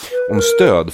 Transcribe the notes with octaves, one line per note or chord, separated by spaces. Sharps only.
B4
A#4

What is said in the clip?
om stöd